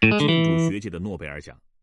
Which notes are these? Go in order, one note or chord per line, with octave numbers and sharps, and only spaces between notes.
A2
G#3
D3
E3